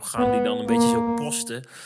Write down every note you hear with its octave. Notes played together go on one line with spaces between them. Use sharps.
B3
A#3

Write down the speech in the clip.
gaan die dan een beetje zo posten